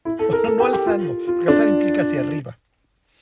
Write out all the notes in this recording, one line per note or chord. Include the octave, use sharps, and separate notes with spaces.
E4
A4
A#4
A4
G4
G4
F4
F4
D4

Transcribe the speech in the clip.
Bueno, no alzando, porque alzar implica hacia arriba.